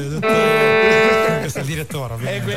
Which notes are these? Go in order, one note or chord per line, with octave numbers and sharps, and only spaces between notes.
G3 A3